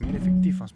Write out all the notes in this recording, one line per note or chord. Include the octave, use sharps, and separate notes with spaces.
C4
G3
E4
F#3